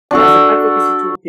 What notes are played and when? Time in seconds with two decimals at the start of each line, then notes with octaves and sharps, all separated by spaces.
0.11 D4 F#4 A4